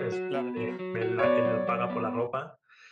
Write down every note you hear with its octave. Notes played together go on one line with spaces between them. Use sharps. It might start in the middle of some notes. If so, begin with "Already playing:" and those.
Already playing: F#3
F#4
B3
F#3
F#3
F#4
C#5
B3 D5
F#3
F#3
B3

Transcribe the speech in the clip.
Es, Claro. él, él paga por la ropa